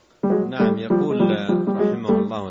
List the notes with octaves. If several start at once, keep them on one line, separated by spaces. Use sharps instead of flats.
G3
F#3 G#3
G3 A3
F3 G3
G#3
F3 G3
F3 G3
G3
F#3 G#3
G3 A3